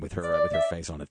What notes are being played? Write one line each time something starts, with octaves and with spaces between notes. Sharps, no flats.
D5
D5
E5